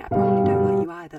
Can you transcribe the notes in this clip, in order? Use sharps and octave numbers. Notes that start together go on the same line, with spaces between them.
B2 G3 F5
B2 G3